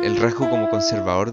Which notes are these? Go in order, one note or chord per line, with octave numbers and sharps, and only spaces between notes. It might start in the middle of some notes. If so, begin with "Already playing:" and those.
Already playing: F4
E4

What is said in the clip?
el rasgo como conservador